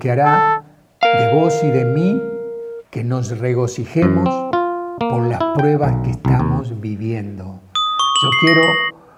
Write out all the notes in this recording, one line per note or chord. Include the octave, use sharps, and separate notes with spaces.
A4
A#4 F5
F#2
C4
F4
A#3
E4
G5
B1
C2
D#2
D#6
C#6
F#7
C7
A#6
F#7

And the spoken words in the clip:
que hará de vos y de mí que nos regocijemos por las pruebas que estamos viviendo. Yo quiero,